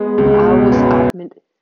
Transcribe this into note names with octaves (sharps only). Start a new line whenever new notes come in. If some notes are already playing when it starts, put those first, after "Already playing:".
Already playing: G#3 B3
C#2
B2
F#2 B4